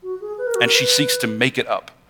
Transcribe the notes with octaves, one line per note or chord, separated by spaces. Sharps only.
F#4
G#4
B4
A#4
F#4
A#4
B4